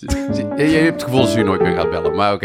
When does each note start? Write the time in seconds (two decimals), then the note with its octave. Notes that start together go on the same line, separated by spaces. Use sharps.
0.08 C#4
0.29 G#2 D4
0.51 C#4
0.73 F3 D4
0.95 D4
1.17 G#2 D4 E4
1.38 G#4 A#4
1.60 F3 G4 A4
1.82 G#4 A#4
2.04 G4 A4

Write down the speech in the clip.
je, je, hebt het gevoel dat ze u nooit meer gaat bellen, maar oké.